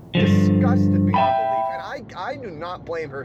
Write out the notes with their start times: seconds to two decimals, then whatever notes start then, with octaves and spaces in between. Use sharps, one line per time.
0.15 G2 D3 F3
1.14 E5 G5 B5